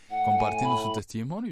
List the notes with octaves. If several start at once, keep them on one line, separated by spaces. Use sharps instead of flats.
A2 F#5
G#5
B5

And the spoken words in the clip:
compartiendo su testimonio,